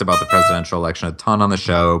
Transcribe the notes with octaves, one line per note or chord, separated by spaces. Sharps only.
D#5
E5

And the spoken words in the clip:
about the presidential election a ton on the show.